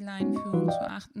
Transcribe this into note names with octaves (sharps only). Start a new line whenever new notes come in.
G#3 B3 C#4 D#4 F#4
D#5 C#6
E3 F3 D#4 F4 F#4 B4
D5 D#5 F5 G5